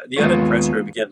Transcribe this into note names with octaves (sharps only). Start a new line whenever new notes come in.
D#2 G#3 B3 F4 C#5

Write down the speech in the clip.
the added pressure of, again,